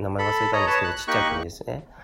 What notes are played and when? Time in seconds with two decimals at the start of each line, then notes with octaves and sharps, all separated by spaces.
0.19 A4 B5
0.53 C#5 D#5 A#5
0.67 B4 C#5 A5
0.84 F#6
1.08 A#3 D#4 G4 C#6 F#6